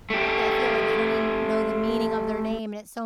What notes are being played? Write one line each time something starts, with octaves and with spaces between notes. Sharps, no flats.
A3 G4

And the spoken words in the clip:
I feel like they don't even know the meaning of their name, and it's so